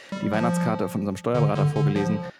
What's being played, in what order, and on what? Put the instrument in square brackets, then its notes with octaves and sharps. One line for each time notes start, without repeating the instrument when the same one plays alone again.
[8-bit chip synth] G3
F3
D3
D3
D3
F3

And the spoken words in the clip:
die Weihnachtskarte von unserem Steuerberater vorgelesen,